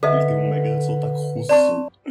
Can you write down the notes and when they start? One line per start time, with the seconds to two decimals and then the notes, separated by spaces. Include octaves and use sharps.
0.03 D3 A4 B4 D#5 E5
1.49 C4 D5 A5 C#6